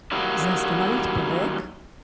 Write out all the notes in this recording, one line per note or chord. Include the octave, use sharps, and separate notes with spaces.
D#3 F#3 G3 A#3 E4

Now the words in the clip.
זה הסכמה להתפרק,